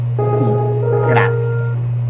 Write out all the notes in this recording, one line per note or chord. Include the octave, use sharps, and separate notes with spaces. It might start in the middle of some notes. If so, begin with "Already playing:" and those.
G#4
G#4
G#4
G#4
A#4
G#4
A#4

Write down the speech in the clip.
Sí, gracias.